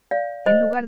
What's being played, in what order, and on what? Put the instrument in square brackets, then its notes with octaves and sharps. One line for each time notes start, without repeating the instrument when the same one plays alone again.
[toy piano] D5 F5
C5 D#5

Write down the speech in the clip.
En lugar